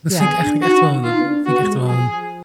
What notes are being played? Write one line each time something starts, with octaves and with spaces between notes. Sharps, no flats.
B3 G#4
D4
D#4 F#4
D4
D#3
D#4 F4
B3
D4
B3 F#4
G#3
F#3
F3 G#4
F3